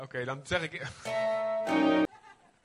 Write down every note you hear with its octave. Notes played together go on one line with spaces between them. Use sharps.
A3 E5 A#5
F#2 A#2 C#4 D#4 C#5 G5